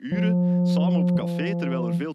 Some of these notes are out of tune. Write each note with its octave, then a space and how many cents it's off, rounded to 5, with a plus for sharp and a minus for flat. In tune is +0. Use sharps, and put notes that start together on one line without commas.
F3 +30
F3 -25